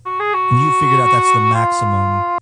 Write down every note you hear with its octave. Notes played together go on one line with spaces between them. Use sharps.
F#4
G#4
F#4
F4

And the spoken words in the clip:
And you figured out that's the maximum